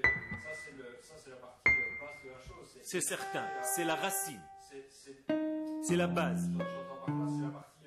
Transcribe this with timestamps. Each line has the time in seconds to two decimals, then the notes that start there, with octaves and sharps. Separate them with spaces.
0.04 B6
1.66 C7
3.19 G4
5.29 D#4
5.89 F2
6.60 C#5
7.08 D3